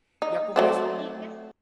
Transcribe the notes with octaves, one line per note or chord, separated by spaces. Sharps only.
D#4
F#3 A3 C4